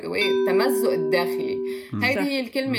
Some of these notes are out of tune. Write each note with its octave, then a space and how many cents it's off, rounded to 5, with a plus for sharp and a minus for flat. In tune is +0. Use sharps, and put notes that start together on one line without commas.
B3 +0 G4 -25